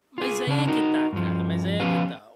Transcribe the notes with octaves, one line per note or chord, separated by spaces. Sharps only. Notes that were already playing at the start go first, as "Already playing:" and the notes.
F4 G#4
C#3 C#4 D4
D#4 F#4 A#4
G2 F3
B2 F3 C#4 B4 F5